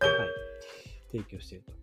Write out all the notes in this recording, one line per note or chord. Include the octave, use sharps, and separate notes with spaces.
G#4 A#4 C#5 G6 G7